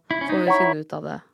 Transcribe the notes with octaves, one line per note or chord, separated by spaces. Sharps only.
E4
C#4
D#4
E4 C#5 F#5 A#5 C#6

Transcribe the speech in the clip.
får vi finne ut av det.